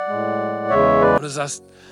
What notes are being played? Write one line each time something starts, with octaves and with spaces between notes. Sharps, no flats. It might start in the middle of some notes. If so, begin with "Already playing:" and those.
Already playing: D5 F#5
A2 G#3
E2 C#3 G#3 C#5 E5
B4 D5